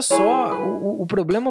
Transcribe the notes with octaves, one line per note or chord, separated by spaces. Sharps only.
E4 G#4 B4 C#5
C5
B4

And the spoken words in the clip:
só. O, o problema